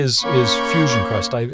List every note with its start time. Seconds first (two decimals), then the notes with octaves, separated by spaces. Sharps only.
0.23 A#3 C#4 A#4 C#5 B5 C#6 G6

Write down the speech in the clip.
is is fusion crust. I,